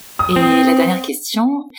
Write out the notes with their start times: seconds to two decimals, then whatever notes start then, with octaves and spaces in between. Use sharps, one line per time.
0.19 D#6
0.36 C4